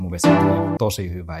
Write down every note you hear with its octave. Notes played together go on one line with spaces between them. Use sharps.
G2 E3 D4